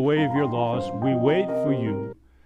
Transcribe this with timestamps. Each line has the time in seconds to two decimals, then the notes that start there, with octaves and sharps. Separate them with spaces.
0.17 G2 F5 A#5
0.30 A#5
0.35 D#4 G5 C6
0.54 F3 F5 A#5
0.73 G2 C5 F5
0.93 G2
1.02 D#5 G5
1.11 F3
1.25 A#5
1.29 C3 D#5 G5
1.48 C3 A#4 D#5
1.67 C3 G4 C5
1.86 G3 A#4